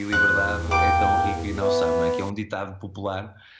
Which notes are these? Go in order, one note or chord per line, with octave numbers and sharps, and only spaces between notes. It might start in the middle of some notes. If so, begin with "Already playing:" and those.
E2 C5 F#6
A#3 G5 D6
E3 B3